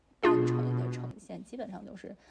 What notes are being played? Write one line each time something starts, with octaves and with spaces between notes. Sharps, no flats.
B2 D4 F4 G#4